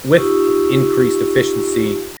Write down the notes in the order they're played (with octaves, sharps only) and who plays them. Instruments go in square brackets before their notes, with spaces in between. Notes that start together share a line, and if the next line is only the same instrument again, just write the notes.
[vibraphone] D#4 F4 G4 C#6 E6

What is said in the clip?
with increased efficiency